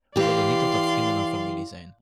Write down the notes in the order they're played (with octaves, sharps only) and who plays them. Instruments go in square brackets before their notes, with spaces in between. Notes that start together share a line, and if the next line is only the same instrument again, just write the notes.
[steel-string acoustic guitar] E3 G4 [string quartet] D5 F5 C6